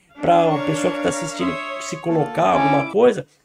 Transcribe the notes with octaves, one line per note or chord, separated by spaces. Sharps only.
D4 F5
A#4 C#5
C#5 E5 C6 D#6
A#3 F4 A4
C#4 E4 D6